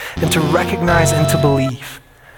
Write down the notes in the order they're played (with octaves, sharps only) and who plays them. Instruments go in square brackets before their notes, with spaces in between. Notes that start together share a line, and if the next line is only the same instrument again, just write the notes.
[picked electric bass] F2 [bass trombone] B2
[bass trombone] A#3
[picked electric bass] F#1 [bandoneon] E5 E6